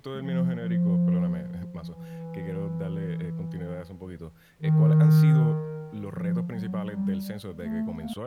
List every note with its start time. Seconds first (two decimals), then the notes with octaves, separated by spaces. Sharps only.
0.18 F3
0.55 F3
1.66 E3
4.62 D#3
6.11 F3
6.47 F#3
6.85 G3
7.58 A3
7.96 A#3